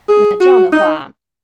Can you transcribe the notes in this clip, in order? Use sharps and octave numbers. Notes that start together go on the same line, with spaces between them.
G#4
F#4
D#4